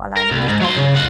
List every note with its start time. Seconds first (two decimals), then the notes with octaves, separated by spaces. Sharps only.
0.17 A#4
0.31 C2
0.48 G#2
0.61 F#3 C6
0.77 C#3
0.94 F4 F#5